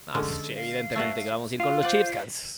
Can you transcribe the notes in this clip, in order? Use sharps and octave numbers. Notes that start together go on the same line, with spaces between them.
D3 G#3 C#4 A4
F5
A3 C#5 F#5
F4 F#4
C5 D5 F#5